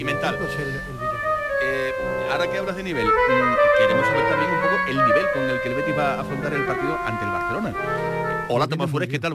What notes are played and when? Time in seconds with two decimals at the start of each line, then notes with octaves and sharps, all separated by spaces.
0.04 E2 C#3 F#3 D5
0.27 D5
1.00 D#5
1.12 D5
1.24 D#5
1.36 D5
1.48 C#5
1.72 C5
1.96 C2 B2 F#3
2.93 A#4
3.05 A4
3.17 B4
3.29 C5
3.41 D#5
3.57 D5
3.73 C5
3.88 A2 F#3 C5
4.01 B4
4.13 A#4
4.25 A#4
4.31 C5
4.36 B4
4.61 C#5
4.97 D#5
5.08 D5
5.21 C#5
5.33 C5
5.81 G2 E3 G#3
6.29 F#4
6.41 F4
6.53 G4
6.66 F#4
6.78 F4
7.73 D2 C3 E3 G#3 G4
7.86 A4
7.97 A#4
8.10 A#4
8.22 A4